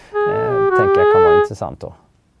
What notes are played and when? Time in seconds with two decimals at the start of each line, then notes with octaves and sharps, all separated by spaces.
0.14 G#4
0.33 A4
0.51 G4
0.70 F#4
0.84 G4
0.98 G#4
1.12 A4
1.27 G#4